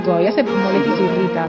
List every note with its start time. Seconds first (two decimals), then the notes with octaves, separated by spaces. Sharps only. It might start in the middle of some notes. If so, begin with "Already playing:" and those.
Already playing: F3 G#3 A#3 G#4
0.46 D#3 A#3 C4 A#4
1.05 F3 A#3